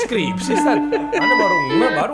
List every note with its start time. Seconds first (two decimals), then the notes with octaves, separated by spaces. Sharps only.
0.12 F#3
0.42 D4
1.21 B5
1.69 E4 A4
1.81 D#4 C5